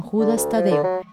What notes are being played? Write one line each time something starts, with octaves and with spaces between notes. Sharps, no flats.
D3
D2
F3
D3
F#3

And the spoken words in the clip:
Judas Tadeo